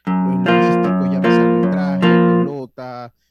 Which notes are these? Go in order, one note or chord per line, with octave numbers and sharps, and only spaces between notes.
F#2
F3 A#3 F4
F#2
F3 A#3 F4
F#2
F3 A#3 F4